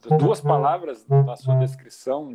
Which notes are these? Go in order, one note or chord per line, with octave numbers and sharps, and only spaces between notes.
D#3
D3
D3
C#3
C3